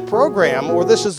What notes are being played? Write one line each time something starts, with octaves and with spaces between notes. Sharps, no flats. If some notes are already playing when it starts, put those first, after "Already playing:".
Already playing: A#2 F#4
F#3 G#4
A#3 B4
A#2 G#4
F#4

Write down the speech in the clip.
program or this is